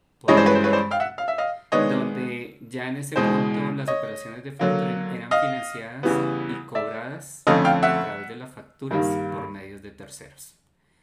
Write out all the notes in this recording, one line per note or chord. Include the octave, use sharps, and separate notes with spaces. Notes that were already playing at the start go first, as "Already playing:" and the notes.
G2 E3 G#3 C#4 C#5 D#5
C5 D5
B4 C#5
C5
B4 C#5
C5 D5
F5 G5
E5 F#5
F5
E5
D#5 F5
D#3 G#3 B3 D4 C#5 D#5
E2 B2 G#3 C5
C#5 D#5
D3 F#3 A#3
D#5 F5
E2 C#3 E3 G3 B3
D5 E5
F2 D3 F3 A3 C#4 D#5 F5
F5 G5
E5 F#5
G2 D#3 G3 A#3